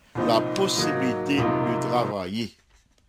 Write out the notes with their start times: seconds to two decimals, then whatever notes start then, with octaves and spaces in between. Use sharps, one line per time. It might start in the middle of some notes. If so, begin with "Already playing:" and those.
0.15 C2 A#2 F3 C4 D#4
0.77 G#2 F#3 A#3 D#4
1.38 C2 C3 F3 A#3 D#4